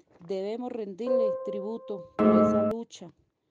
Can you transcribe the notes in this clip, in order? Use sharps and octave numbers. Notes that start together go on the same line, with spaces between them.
C5
G#2 A3 E6